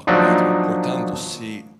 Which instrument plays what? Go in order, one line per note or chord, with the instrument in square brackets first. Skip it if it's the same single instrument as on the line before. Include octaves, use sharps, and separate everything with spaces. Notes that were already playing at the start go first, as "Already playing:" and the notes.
[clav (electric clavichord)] F3 F#3 A#3 D4 D#4